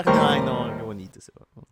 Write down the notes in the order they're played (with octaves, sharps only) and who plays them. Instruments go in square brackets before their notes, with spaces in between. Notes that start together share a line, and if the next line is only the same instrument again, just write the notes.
[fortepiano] D#2 A2 G3 A#4 C5 C#6